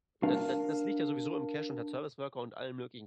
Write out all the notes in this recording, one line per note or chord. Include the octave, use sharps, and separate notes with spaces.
D4 A#4 F5